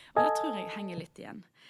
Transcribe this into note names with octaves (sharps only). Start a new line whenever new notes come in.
A4 D#5 G#5